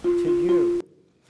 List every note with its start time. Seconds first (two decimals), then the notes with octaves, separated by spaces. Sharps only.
0.04 F4
0.27 F4
0.49 F4